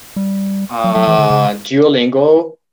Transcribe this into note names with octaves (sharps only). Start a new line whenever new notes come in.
G3
F#3
F#3
E3
D3
C#3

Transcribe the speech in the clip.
Uh, Duolingo,